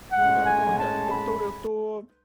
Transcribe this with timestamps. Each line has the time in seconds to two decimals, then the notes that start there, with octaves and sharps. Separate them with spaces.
0.11 A2 G#3 C#4 F#5
0.44 G#5
0.77 A5
1.10 B5